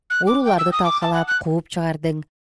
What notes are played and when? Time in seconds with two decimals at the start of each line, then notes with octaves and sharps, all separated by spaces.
0.10 F#6
0.27 D6
0.45 G5
0.59 E6
0.72 D#6
0.85 D6
1.02 A5
1.13 F#5
1.28 F#6